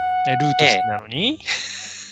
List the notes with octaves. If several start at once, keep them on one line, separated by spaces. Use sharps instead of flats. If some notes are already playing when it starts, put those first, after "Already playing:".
Already playing: F#5
F#5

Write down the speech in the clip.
えルート好きなのに、